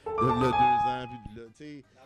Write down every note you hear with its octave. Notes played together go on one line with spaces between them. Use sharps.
A4
D6
A5
D#6
G#5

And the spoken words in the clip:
de là, deux ans, puis de là, tu